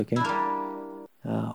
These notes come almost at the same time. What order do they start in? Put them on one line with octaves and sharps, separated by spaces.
E4 D4 A#3 G3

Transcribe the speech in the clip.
okay? Uh,